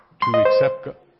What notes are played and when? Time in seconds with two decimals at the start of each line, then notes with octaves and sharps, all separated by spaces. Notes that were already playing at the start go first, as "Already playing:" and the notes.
0.22 C6
0.34 D#5
0.45 C5